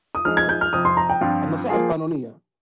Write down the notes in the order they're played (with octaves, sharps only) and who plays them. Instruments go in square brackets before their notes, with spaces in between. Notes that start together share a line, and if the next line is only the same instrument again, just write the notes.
[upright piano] D#6
[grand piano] F3 G#3 D#4 G#4 [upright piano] F6
[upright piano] G#6
G6
F6
[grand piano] F2 C3 F3 [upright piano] D#6
[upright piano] C6
A#5
G5
[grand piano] G2 F3 C4 F4
F3 A#3 F4 G#4